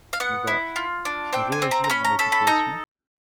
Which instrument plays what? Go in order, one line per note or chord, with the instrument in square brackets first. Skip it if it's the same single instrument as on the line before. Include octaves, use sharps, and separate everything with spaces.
[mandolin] F5
B3 F#5
E4
F4
D4
C4 G5
G#5
C4
A#5
A#5
C#4 B5
A#5
A4 B5
B5
D#4 A#5